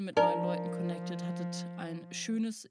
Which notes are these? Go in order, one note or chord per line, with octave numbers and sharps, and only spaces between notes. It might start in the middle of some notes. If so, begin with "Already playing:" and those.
F3 D4 D#4 A#4 D5